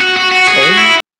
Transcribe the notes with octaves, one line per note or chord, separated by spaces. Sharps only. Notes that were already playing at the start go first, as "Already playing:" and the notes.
F#4
F#4
F#4
G#4
F#4
E4